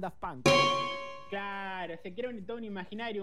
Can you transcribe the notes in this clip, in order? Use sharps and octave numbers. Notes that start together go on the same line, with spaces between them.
C#5 C6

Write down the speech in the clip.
Daft Punk. Claro, se crea un, todo un imaginario,